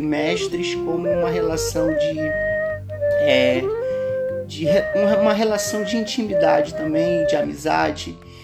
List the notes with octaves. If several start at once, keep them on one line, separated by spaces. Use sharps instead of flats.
A#4
A4
G4
F4
D5
C5
A#4
A4
A#4
C5
D#5
D5
D#5
D#5
D5
F4
G4
A4
A#4
C5
D5
D#5
D5
D#5
D5
D#5
D5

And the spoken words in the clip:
mestres como uma relação de, é, de uma relação de intimidade também, de amizade